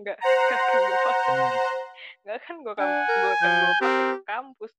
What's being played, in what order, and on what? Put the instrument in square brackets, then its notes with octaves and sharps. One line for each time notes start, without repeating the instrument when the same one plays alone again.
[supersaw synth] C5 F#5 A#5
[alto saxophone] D4 [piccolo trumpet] F#5 [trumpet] G#5
[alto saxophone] A#4
[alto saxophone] F3 [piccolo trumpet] G6
[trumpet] C4 [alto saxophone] G4 [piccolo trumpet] A#4